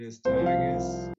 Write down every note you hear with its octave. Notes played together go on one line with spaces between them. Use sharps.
C2 C5
C5
F3
F5
C3
C2